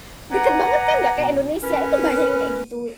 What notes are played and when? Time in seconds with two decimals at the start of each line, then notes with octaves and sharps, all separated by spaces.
0.31 B4 D5 F#5 G#5 A#5
1.61 C#4 E4 A#4 B4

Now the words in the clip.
deket banget kan nggak kayak Indonesia. Itu banyak yang kayak gitu.